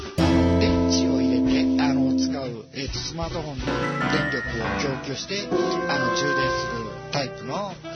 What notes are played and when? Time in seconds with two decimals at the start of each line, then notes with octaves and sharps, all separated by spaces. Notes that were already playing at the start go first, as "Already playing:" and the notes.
0.18 F2 C4 E4 A4
3.67 D3 F3 B3 C#4
3.83 E6 B6
4.00 C2 F6 A6
4.15 A#6
4.60 D2 G2
5.51 F3 F#4 C5